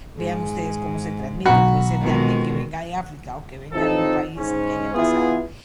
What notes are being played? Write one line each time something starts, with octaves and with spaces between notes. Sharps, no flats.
G#2 G#4
B1 F#4 A#5 B5
F2 B2 D#3 G#3
A1 F3 C4 D#4 A4
G#2 C#4
B3 E4 F4 G#4